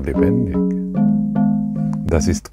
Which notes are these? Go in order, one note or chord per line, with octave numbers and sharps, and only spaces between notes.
F#3 C#4 G#4
F#3 C#4 G#4
D#3 G#3 B3
D#3 G#3 B3
D#3 G#3 B3
D#3 G#3 B3